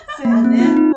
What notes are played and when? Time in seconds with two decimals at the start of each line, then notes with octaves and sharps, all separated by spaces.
0.25 A#3
0.44 C4
0.60 F4
0.64 D#4
0.77 D#4